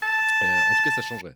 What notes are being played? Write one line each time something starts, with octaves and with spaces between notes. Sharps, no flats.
A5